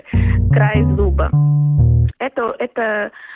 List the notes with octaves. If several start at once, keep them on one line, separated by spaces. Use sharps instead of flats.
A#1 F#2 A#3
C#3
E2 D3 B3 C#4
C#2
D3
D#2 A#2